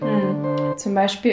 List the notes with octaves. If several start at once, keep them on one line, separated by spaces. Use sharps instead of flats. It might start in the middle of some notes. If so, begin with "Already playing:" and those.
D3 C5
D3
C5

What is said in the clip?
Hm. zum Beispiel